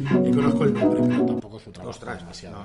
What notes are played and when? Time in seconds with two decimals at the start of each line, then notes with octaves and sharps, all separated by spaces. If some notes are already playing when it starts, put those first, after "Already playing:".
Already playing: C#3
0.11 F#3 B3 F#4 C#5
0.28 B2
0.46 A#3 C#4
0.63 G#3
0.81 D#4 F#4 B4 E5
0.98 B2
1.16 A#3 C#4 F#4